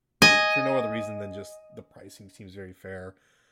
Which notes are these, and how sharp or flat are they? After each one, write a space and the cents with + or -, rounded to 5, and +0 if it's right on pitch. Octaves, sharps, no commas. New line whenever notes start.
D#5 +0 G#5 +0